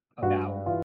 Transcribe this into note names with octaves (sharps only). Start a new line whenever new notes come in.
G2 F#4
E3 F4